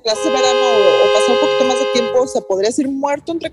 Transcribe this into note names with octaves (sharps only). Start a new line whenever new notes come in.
G#4 C5